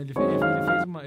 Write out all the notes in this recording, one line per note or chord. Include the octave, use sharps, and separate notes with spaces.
F#2 D#3 G#3 C4 F#4 C#5 C#6
F5 F6
F5 F6